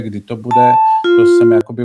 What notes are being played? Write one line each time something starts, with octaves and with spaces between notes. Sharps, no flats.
A5
F4